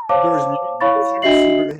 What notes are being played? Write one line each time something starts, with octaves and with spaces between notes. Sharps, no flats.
C5 C#5 F5 A5 D6
E4 C#5 F5 B5 C#6 A6
D4 F#4 D#5 E5 C7 F#7